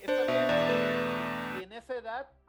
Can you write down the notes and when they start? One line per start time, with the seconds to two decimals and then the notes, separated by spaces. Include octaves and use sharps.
0.08 D4 C5
0.28 B2 E5
0.49 E2 D5
0.69 A3 B4